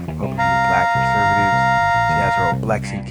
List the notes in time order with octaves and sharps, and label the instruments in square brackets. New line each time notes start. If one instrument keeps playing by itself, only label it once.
[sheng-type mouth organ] F5 A#5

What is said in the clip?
Republicans, black conservatives. She has her own Blexit